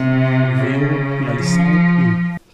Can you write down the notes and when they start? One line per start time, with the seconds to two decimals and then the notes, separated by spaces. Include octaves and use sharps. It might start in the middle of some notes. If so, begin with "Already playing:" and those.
Already playing: C3
0.60 C#3
1.38 F3